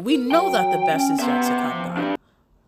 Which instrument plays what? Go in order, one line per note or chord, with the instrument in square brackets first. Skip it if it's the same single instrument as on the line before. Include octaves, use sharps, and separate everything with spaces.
[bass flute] A#4
[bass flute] F#3 [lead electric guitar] G5
[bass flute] C#4
[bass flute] B3 [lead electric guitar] C4 E5
[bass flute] F3
[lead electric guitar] D4 G4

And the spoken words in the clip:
We know that the best is yet to come, God.